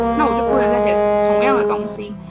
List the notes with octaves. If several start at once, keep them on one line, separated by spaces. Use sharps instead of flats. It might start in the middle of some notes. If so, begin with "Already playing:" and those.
Already playing: A#3
G#3